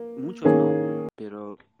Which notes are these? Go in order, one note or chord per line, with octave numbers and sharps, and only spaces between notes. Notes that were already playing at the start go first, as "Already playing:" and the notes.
Already playing: A#3
D#3 A#3 C#4 G#4